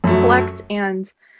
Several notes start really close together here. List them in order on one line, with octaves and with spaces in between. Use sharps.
F#2 A3 F#3